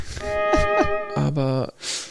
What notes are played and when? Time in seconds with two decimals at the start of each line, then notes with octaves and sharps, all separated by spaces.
0.24 G#4 D#5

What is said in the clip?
aber